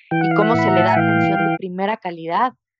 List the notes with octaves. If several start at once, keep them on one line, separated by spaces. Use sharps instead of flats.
E3 G5
F#5
F5
E5 F#5
A2 B5
A#5
A5
G#5
E3 F5 G5
E3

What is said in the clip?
Y cómo se le da atención de primera calidad